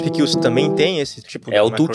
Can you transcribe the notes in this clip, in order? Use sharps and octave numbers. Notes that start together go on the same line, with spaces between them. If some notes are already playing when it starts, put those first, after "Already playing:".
Already playing: E3
E4
E3
G3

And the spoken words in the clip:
EpicQs também tem esse tipo É de o microlearning?